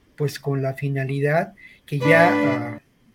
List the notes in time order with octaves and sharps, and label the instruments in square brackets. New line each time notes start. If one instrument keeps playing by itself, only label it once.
[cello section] A2 D4 [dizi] B4